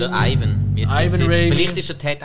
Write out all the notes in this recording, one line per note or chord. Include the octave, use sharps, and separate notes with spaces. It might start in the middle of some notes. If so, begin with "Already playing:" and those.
G1 A#2 C#3